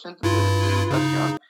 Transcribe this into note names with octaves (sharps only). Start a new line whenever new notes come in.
G2 E4 F4
C#3 D#4